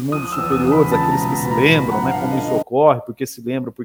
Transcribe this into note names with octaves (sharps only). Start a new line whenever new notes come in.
F3 D#6
E6
E2
D#6
C#3
B5
C#2 A5
A#5
B2
B5
B2
A#5
F3 B5
F#5
G2
F5
D3
D#5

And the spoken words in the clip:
mundos superiores, aqueles que se lembram, né, como isso ocorre, por que se lembram, por